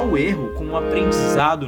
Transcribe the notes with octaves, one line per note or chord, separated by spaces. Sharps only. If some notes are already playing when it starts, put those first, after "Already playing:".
Already playing: C4 G#4 C5
F3 G#3 D#4 A#4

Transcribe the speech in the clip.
o erro como um aprendizado